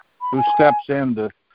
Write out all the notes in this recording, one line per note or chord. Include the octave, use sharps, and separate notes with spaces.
B5
G#5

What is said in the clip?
who steps in to